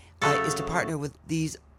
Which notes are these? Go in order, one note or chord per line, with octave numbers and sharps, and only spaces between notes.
C#3 F#3 A3 A4